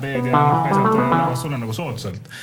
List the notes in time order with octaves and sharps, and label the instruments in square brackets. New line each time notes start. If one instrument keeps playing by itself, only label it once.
[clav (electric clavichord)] B3
D3
E3
G3
A3
B3
E3